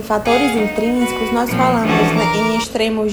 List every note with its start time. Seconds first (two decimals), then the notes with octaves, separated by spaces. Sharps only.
0.24 G#4 F5 F#5
0.57 D#4
0.98 F#4 B4
1.48 A#2 F3 C4
1.82 D3 E3 F3 C#4 F#4 A4
2.15 A#4 A#5 D6